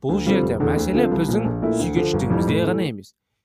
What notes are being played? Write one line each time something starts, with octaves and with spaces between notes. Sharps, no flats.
D2
D3 G3 C4 F4
F1
E2 D3
D2
D3 F3 C4 F4
C2
A#2 F3
A#1
A#2 A3 E4
D2
D3 F3
G1
F2 E3 G3
A2
E3 A3